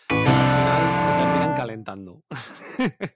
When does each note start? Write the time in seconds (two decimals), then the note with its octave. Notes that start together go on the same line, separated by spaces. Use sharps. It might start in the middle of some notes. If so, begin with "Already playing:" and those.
0.11 A1 B4 C#6 D6
0.26 C2 F2 D3 D4